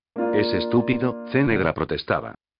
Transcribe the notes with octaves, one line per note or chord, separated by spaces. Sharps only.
A#3 D4 F4
D3